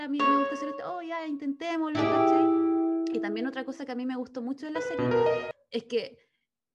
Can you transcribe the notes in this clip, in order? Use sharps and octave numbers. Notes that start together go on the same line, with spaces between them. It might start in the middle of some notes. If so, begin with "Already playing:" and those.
C#5
E4 G4 G#4
B4
B2
A#4
D#5